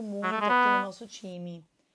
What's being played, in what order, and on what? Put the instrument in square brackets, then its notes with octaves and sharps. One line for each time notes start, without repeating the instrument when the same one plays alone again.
[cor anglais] F#3
A3
G#3
B3